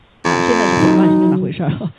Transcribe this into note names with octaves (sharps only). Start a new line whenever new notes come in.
F2
F#3 D#4